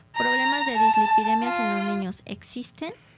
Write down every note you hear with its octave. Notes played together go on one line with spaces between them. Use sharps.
A#5
A5
F4